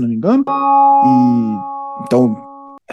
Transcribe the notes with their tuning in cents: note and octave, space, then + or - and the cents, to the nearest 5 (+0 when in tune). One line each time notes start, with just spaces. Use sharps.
C#4 +0 D#6 +0